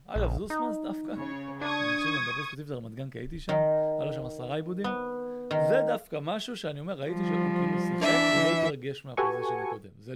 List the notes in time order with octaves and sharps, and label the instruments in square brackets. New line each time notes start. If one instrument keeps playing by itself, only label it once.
[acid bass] A#1
D#4
[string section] C#3 C#5
[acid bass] D4 [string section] C#6 D#6 G#6
[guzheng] D#3
B3
D#3
[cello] F3 G3
[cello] E3 D4 [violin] E5
[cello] E3
[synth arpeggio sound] F#4 G4 A4 B4 G#5 C#6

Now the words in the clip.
אגב, זוסמן זה דווקא, ואני שוב, אני מדבר ספציפית על רמת גן, כי הייתי שם, היה לו שם עשרה עיבודים. זה דווקא משהו שאני אומר, ראיתי שהוא כאילו שיחק והוא לא התרגש מהפוזיישן הקודם, זה